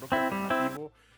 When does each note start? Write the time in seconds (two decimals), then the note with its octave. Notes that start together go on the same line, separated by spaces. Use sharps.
0.12 C4 E4
0.32 G3
0.50 C4 E4